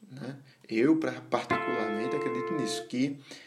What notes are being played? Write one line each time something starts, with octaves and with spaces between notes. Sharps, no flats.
F4 A4 E5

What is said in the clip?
Né? Eu, particularmente, acredito nisso, que